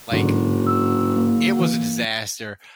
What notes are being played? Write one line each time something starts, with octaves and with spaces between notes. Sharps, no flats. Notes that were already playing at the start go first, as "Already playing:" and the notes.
F#1 G#2 D3
E6
A#3
E3